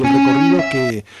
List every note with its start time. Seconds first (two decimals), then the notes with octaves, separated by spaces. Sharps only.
0.04 C#4 G#5
0.59 E5